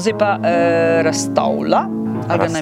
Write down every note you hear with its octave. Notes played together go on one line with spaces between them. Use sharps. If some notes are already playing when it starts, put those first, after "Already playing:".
Already playing: G#2
A2 G#3
A3
A2 C#4
A2
C#3
G#3
F#3
A3
E3
C#3
A2
B2
A2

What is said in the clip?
zdaj pa uh, ga ne-